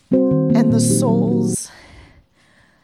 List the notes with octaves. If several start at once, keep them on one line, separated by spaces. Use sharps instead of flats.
G3 C4 F#4 C5
D#3
G3 A#3
A#2
F#3 A#3 D#4 G4
F#3
A#3 F#4